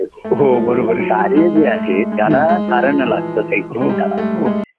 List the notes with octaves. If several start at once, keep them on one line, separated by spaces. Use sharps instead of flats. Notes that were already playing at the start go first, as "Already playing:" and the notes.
A3
G#3
F3
F3
F#3
F#3
G3
G#3
A3
A3
G#3
G#3
A3
G#3
F3
F3
E3
G#3
G3
A3
G#3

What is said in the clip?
हो बरोबर कार्य जे आहे त्याला कारण लागतं हो त्याला. हो.